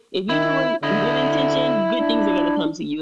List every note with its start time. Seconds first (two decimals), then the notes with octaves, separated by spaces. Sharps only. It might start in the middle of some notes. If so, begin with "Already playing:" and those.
0.29 D#3 E4
0.83 D3 E4 D#5
1.99 D4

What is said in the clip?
If you're doing good intention, good things are going to come to you.